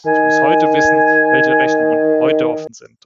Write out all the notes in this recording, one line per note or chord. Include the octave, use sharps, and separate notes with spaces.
D#3 G#5